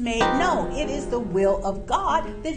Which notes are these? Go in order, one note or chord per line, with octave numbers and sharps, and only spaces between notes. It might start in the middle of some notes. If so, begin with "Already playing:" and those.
F3 C4 D#4 G4 B4
G3
F#3
G#3
A3
G#3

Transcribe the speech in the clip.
made known. It is the will of God that